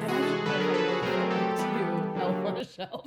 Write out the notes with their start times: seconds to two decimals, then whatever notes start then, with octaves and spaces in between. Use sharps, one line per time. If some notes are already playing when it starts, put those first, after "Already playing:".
Already playing: C3 E3 G#3
0.08 F#4 G#4
0.23 A4
0.27 F#4 G#4
0.46 D3 F#3 B3 A4 B4
0.60 G#4 A#4
0.74 A4 B4
0.88 F#4 G#4
1.02 B2 F#3 A3 C4 G#4 A#4
1.30 G4 A4
1.58 E3 G3 B3
2.15 D3 F#3 A#3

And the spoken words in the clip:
and I don't know if I really feel up to Elf on a Shelf.